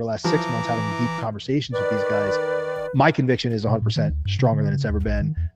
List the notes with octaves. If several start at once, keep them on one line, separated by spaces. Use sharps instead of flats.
E3 F3 A#5 D6
D#3 B4 D5
B2
A2
D#3
D2
G2
C3
D3
C#3
D#2
A#1
D#3
E2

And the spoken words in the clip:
the last six months, having deep conversations with these guys, my conviction is 100% stronger than it's ever been.